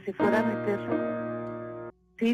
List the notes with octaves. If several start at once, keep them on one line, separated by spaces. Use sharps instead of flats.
A#2 A#3 D#4
A#2 A#3 D#4